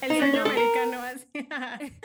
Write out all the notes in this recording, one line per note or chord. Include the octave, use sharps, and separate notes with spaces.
D#4
C#4
C#5
A4
A#4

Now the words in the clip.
El sueño americano así.